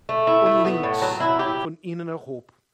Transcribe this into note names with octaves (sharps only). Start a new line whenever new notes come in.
A3
E4
A3
B3
A2
F#3
E4
G4